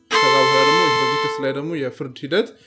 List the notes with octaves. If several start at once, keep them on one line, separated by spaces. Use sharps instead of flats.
A4 C6